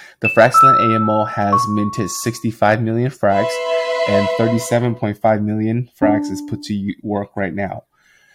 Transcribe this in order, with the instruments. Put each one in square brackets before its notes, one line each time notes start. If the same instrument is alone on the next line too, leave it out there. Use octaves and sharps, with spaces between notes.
[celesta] E7
E6
C#6
[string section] B4 E5 B5 C6
[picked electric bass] D4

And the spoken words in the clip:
the Frax Lend AMO has minted 65 million frax and 37.5 million frax is put to work right now